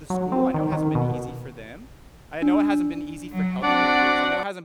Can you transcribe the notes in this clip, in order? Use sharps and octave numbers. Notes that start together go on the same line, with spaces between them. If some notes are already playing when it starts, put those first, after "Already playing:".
F#3
C4
D#3
D#3
B2
D4
F#3
C4 D4 F#4 D5 F#5